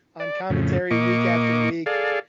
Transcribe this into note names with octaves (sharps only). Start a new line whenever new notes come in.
D5
F2 A2 C#3
A#2 A#3 D#5 C#6 D6
G#4 A4 D5 F5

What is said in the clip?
on commentary week after week.